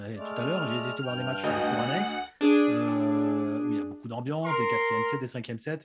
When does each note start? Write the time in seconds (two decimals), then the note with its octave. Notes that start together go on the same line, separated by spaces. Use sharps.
0.16 G#3 A3 D5 F6
1.04 G2 G5
1.43 D2 D#5 F#5
2.41 D4 G#4
4.44 A#4 C6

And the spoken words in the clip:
Hein. Tout à l'heure, j'ai été voir des matchs sur les cours annexes euh, où il y a beaucoup d'ambiance, des quatrième sets, des cinquième sets.